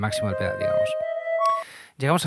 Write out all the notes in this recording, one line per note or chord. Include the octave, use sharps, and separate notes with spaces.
D#5
C5
D#5
E5
E5
C#6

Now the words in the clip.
máximo del pedal, digamos. Llegamos